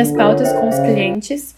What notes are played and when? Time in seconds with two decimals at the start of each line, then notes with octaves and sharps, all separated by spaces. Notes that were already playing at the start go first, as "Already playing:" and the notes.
Already playing: D3
0.15 F4 A#4 C#5
0.43 C5 E5 G5
0.71 C#3 G#4 C5 F5
0.99 F4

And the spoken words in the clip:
as pautas com os clientes.